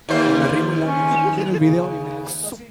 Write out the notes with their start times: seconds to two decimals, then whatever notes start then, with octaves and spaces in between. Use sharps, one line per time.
0.09 D#2 A#3 C5
0.87 C#4
1.57 C#3